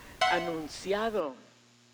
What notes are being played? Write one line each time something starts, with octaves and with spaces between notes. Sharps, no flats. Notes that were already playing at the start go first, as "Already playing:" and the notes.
E5 F#5 C6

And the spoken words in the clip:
anunciado